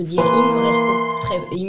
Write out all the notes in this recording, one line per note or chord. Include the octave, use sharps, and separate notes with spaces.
E3 A#3 B4 C6